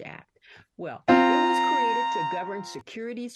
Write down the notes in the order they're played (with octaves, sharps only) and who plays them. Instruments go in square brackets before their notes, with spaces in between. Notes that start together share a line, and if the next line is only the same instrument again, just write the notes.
[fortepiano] C4 F4 [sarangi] A#5